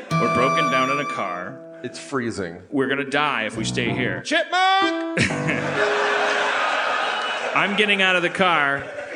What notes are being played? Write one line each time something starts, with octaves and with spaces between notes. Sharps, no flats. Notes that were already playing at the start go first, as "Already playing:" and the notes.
E3 D6
C4 G4 A4
B1
C#2 G2
E4
G1
G#4
D#6
D#6